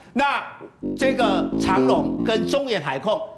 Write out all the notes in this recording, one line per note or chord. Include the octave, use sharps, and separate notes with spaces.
G1
G1
F#1
A1
C3
F1
A#1
F2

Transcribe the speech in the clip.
那这个长荣跟中远海控